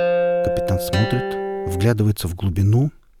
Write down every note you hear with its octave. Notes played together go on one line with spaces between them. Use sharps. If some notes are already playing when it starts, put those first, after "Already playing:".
Already playing: F3
G3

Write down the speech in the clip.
Капитан смотрит, вглядывается в глубину,